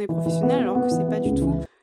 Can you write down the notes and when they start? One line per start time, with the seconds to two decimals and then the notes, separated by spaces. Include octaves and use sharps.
0.09 E3
0.26 E3
0.43 B3
0.58 B3
0.75 B3
0.91 E3
1.08 B3
1.25 C#2
1.42 E3